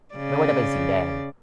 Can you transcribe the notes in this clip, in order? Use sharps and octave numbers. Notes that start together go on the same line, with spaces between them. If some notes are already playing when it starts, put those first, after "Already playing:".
C#3 D5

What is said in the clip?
ไม่ว่าจะเป็นสีแดง